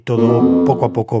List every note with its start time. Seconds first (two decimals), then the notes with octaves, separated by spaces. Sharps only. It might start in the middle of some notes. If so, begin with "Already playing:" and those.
0.17 A#2
0.28 B2
0.39 F2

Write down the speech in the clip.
todo poco a poco